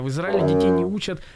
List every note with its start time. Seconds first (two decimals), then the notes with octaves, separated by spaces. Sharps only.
0.27 G2
0.33 E2
0.38 F#2